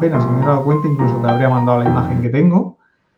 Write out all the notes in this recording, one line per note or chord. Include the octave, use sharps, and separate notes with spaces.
A#1 A#2 G3 C6
A#5
C6
A#1 A#2 G3 A#5
G5
A#5
F1 F2 D#3 G5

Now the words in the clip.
pena, si me hubiera dado cuenta incluso te habría mandado la imagen que tengo,